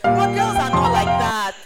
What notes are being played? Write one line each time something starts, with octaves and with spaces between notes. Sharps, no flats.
A#2 G3 F5
G5
G5
G5
F2 C3 F3 C6
A#5
G5
F5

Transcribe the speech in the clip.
But girls are not like that.